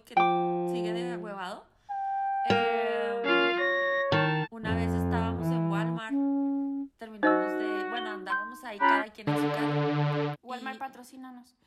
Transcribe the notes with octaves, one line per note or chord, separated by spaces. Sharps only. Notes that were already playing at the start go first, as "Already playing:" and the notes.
F3 G5 D6
G5
A#3
C#4 F4 F5
C#5 A#6
D#3 A5
F2
E3
C#4
D#4 F#4 C5 D#5 E6
G7
C6 G6
C#4 F4 G4 A#5 B5 F#6
D3